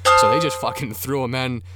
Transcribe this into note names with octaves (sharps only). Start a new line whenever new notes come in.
C5 A5 D#6 F6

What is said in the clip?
So they just fucking threw him in.